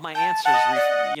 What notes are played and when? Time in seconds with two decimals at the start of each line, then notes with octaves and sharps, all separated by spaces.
0.15 G5 A5
0.45 F#5 A5
0.54 D#5
0.64 F#5
0.75 D5 D#5